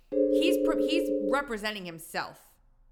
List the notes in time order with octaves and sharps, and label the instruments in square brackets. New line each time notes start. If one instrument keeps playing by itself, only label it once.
[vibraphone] D4 G#4 A4 C5 C#5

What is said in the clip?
he's he's representing himself